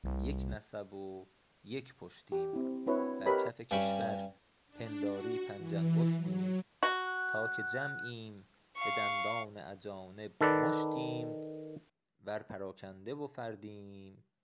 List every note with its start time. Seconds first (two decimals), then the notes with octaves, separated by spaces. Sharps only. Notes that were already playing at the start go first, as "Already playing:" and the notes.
0.04 C2
2.32 G4
2.53 C4 E4
2.87 C4 D4 E4 F#4 B4 C#5
3.26 G4 A#4 B4 C#5 D#5 B5
3.71 G2 G3 C#4 G5 B5 C#6
4.68 D4
5.05 F#4
5.56 E3
6.15 F#3
6.83 F#4
7.07 F#6
8.76 F5 C#6
10.41 D#3 A4 B4 D5